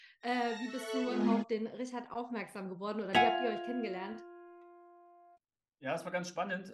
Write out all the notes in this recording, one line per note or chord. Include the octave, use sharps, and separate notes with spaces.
A5 A#6
A4 E5 C#6 F#6
G#3 A#3 B3 F4 G#4
F4 E5 F#5 G#5 G#6 F7